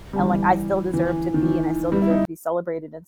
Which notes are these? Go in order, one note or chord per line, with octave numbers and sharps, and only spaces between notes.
G3
E3
E3
E3
D#3
E3
G3
E4
D#4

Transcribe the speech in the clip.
and like I still deserve to be and I still deserve to be celebrated and